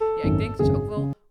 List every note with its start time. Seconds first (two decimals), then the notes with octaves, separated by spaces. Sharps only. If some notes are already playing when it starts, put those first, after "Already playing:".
Already playing: A4
0.23 G#1 F#2 D#3
0.59 G#1 F#2 C#3 G#4
0.97 C#3